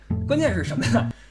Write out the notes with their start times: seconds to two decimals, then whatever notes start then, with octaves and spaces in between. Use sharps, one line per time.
0.10 F2 A2 A3
0.29 D3
0.48 F2
0.67 D3
0.78 C4
0.85 G2 A#2 A#3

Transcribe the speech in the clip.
关键是什么呢？